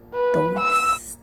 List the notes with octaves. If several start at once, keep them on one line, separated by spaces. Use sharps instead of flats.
B4
E6